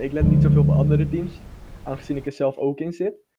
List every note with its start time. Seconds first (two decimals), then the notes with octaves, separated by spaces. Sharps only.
0.20 D2 D3 F3 G#3